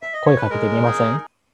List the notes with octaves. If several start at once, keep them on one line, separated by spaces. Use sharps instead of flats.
E5
D#5
C#5
B4
G#3 A#4
D#4 G#4